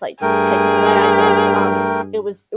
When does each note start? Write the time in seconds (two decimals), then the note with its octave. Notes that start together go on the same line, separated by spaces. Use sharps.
0.22 G2 A3 G#4 A#4 G5